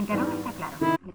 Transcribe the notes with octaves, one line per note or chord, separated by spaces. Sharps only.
G#2 E3 G3 B3
D#3 E4